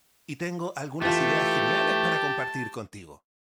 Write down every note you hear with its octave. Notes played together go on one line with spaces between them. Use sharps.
E3 A3 F4 G4 A5